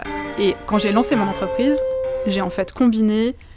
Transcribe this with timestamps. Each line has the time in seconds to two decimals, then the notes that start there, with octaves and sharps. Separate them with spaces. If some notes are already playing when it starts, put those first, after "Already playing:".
0.05 G3 D4
0.24 A#3 D4
0.71 G#4 C#5
1.11 C#3 A3
1.32 C5
2.04 B2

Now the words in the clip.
et quand j'ai lancé mon entreprise, j'ai en fait combiné